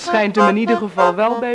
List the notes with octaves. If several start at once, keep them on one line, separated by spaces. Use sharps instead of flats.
F4
G#4 C5 F5
F4
G#4 C5 F5
A#3